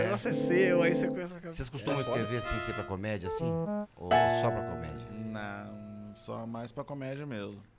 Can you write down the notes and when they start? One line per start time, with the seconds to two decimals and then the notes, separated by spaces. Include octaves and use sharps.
0.24 D3 D#3 A3 C4 B4
1.88 C#3 D#5 A5
2.44 F4 E5
3.25 A4
3.39 E3
3.66 G#3
4.11 A#2 E5 F#5 G#5 A5